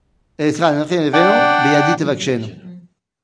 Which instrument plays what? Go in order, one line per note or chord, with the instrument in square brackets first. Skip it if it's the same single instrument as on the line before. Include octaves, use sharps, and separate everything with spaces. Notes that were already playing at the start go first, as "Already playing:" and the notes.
[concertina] D4 D5 F#5 G5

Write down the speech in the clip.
Eh, סליחה, אנוכי הבאנו, בידי תבקשנו.